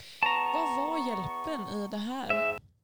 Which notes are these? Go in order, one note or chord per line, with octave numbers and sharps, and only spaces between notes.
E2 B3 A5 A#5 C#6
G#2 E5